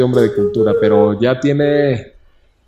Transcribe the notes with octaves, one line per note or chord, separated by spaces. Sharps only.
G#4
G#4
A4
A#4
A4
G#4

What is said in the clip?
hombre de cultura, pero ya tiene,